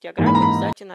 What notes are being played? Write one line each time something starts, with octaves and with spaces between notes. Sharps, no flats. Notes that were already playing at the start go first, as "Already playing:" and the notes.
G#2 E3 A#3
B5
A#5
B5